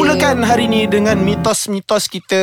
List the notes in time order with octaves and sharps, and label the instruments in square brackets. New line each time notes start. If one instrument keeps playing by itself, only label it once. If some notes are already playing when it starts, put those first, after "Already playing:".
Already playing: [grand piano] F2 C3 F3
G#2 F3 A3 C#4 F4
E2 C3 F3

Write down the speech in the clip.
mulakan hari ni dengan mitos-mitos kita.